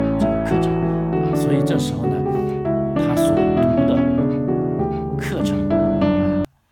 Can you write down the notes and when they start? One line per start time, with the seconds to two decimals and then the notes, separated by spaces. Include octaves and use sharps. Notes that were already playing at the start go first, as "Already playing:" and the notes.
Already playing: A1 C#4
0.21 A1 E4
0.51 E3 F#4
0.82 E3
1.13 D3 F#4
1.33 D4
1.44 D3
1.53 C#4
1.73 E1 B3
2.04 C#3 F#4
2.26 G4
2.34 C#2 F#4
2.65 C#2 E4
2.96 E3 D4
3.17 E4
3.27 E1
3.37 F#4
3.56 B2 E4
3.77 C#4
3.87 B2
3.97 C#4
4.18 C#3 D4
4.48 E3 F#4
4.79 D2 G4
5.10 C#3
5.39 G2 D4
5.70 G1 E4
6.01 F#2 D4